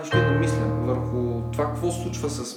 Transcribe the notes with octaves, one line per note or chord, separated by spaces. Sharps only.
D#2 A#2 C6 G6 A#6 E7